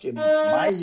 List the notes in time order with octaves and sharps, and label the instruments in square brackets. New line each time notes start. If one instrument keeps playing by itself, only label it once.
[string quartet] D#4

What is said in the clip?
que mais